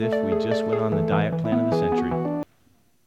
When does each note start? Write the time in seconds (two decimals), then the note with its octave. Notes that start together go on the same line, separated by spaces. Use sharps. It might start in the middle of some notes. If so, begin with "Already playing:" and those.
Already playing: A3
0.13 D5
0.32 G#4
0.51 D5
0.73 G#4
0.92 E3 A3
1.12 E3
1.32 E3
1.45 E4
1.52 B3
1.72 E3 G#4
1.92 B3
1.98 F#4
2.11 E3
2.25 D4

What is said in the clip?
if we just went on the diet plan of the century.